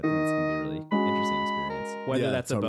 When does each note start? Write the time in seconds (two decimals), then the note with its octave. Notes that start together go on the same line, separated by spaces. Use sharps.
0.04 D#3 D#5
0.92 G#3 C#4 F#4 B5
1.70 A#4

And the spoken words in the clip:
I think it's going to be a really interesting experience. Whether Yeah, that's totally.